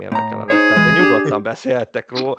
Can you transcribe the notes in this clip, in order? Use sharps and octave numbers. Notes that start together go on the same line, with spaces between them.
A2 A#5
D#4 G#4 C5 C#5
E3 G#3
D4 G4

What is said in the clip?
érdekel a Leicester, de nyugodtan beszéltek